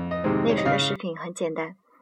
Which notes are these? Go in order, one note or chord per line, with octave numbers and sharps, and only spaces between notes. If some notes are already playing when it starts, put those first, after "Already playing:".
Already playing: F2
D#5
C3 D#3 G#3 C4
C#5
D#5
C#3 F5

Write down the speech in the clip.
那时的食品很简单，